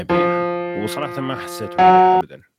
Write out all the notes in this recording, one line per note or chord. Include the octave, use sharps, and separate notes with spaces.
F3
F#3